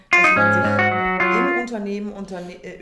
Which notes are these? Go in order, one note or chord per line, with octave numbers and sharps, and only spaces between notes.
F4
D#4
G#2 C#4
G#2
F#4
F#3
F#3 F4